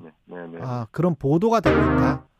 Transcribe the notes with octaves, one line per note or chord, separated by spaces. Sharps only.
D#2 C3 D#3